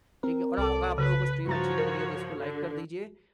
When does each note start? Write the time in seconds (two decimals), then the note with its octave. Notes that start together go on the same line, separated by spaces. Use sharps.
0.23 C4 A#4
0.58 C2 A4 D5
0.98 C#3 B4
1.47 G2 F3 F#4 C#5 A#5 A6
1.78 A#4
2.38 D3